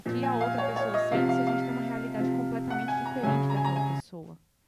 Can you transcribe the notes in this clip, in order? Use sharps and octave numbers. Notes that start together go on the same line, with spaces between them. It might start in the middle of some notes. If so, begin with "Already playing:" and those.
A#2 F3
G#5
F5
C#5
C#5
D#5
C3 F3 F5
F5
F5
C3 F3
F#5
G#5
A#5
C#3 F#3 G#5
A#5
G#5
A#5
G#5